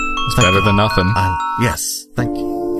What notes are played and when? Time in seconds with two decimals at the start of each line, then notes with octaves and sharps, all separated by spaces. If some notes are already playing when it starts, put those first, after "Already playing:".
Already playing: E6 E7
0.17 C#6
0.41 C#6 D#7
0.66 A#5
0.91 F#6
1.16 A#5
1.40 E6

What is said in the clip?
it's Thank better you. than nothing. Uh, yes, thank you.